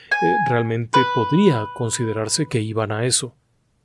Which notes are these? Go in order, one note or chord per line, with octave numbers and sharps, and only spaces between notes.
G#5
B4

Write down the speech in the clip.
eh, realmente podría considerarse que iban a eso.